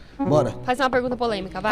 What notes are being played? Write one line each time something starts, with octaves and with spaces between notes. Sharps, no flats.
C#4
F#3
B2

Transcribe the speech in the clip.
Bora. Faz uma pergunta polêmica, vai.